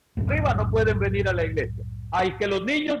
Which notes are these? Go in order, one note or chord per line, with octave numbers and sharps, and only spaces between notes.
C2 F#2 A2